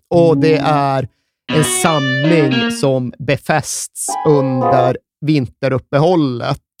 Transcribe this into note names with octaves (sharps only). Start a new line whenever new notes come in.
C#3
C#4
E4
B2
F#4
D5
D#3
A#3
G5 G#5 B5
C5
B3 F4 G#4 D#5